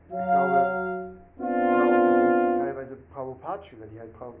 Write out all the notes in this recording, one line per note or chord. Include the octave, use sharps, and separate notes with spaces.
F#3 F5
B3 C4 D4 F4